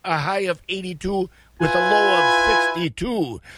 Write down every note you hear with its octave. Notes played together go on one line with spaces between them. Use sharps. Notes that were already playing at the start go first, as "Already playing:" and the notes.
E4 F4 B4 G#5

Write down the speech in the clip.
a high of 82 with a low of 62.